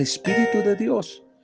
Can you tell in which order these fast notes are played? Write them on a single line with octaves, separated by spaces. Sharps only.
A5 A#4 F#5